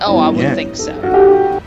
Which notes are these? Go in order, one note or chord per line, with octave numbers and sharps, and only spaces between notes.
G2 E3 G3 B3 C#5
A4
F#4
G4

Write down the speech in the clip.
oh, I would Yeah. think so, yeah.